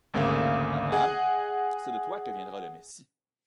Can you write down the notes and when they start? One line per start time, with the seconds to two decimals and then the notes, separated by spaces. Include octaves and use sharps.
0.14 G#1 D2 C#3 A#3 E5 F5
0.92 G#4 D#5 F#5 G#5